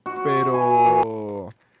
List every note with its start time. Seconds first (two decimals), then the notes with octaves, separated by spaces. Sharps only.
0.06 F#4
0.25 E5
0.54 G#5
0.85 E3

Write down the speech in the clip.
pero,